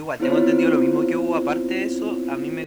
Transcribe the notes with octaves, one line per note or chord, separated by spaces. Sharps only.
B3 C4 E4 F4 C5 C#5